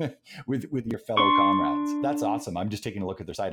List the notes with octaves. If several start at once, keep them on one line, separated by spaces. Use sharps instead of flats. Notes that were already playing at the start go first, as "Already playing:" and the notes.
D4 C6 C#6